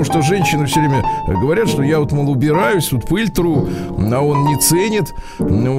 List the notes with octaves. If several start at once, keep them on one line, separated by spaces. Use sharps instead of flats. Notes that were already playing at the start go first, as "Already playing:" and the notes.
Already playing: G1 F2 C#3
G5
G#5
A5
A#5
A5
A#5
A1 G#2 D#3 F#3 A3
A#5
A5
G#1 F#2 C#3 F3
B5
A#5
F#2 D3 F#3 A3 D4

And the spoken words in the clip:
да. что женщины все время говорят, что я вот, мол, убираюсь, тут пыль тру, mm-hmm. а он не ценит. Ну